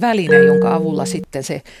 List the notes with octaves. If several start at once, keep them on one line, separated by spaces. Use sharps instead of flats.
F#3 A#4 G#6